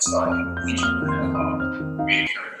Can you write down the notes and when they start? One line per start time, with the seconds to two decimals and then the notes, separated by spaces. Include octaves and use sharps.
0.06 F2 D#6
0.25 F2
0.32 F6
0.44 F2
0.57 G6
0.63 F2
0.78 D#6
0.83 A#3 F6
1.02 D#3
1.08 C6
1.22 F2
1.35 D#6
1.41 D#4
1.60 C4 F6
1.80 D#3
1.99 D#4 F5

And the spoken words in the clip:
started having injury, I had uh recurring